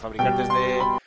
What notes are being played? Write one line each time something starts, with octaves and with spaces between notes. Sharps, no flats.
B2 G3 G5
C6
B5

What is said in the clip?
fabricantes de,